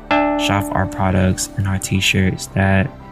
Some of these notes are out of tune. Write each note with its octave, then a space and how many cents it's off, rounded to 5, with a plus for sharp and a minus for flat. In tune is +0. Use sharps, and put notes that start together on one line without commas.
D4 +0 E5 +0 G#5 -45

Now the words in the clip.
shop our products and our t-shirts that